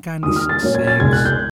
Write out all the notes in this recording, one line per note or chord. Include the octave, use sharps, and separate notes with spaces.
D#2 D#3 G3 D#6
F6
A6
A#2 F#3 A#3 C#4
G#6
A6
C2 B2 G#3 G#6
F#6
G6